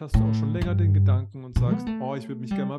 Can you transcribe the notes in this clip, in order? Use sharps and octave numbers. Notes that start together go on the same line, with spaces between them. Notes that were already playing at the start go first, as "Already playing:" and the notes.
A2
G2
B2
B3
A3
G3